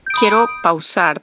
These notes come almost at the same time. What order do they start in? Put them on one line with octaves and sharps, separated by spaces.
G6 D7 D#6 B5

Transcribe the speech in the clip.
quiero pausar